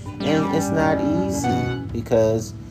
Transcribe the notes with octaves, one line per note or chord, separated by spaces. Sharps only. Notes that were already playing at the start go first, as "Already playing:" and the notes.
G3 C#4
B2 F#5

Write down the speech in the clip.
and it's not easy because